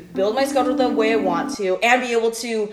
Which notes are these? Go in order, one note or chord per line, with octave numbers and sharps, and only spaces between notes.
C4
D4
D4
C4
A3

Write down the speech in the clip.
build my schedule the way I want to, and be able to